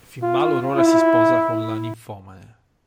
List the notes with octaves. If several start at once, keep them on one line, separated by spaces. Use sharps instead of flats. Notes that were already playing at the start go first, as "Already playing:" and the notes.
F4
E4